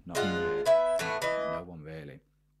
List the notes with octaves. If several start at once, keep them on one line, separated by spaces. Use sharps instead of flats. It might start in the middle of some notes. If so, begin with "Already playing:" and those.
G#3 D4 F4 F#5
B3 E4 E5
A2 E3 A3 B3
E3 D#5